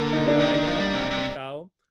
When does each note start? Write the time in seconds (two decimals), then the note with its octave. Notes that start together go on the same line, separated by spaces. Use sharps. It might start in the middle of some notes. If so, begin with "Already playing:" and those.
Already playing: D3 A#3
0.13 D#4
0.27 D4
0.40 D#3
0.54 D#3
0.67 F3
0.79 G3
0.93 C3
1.11 C3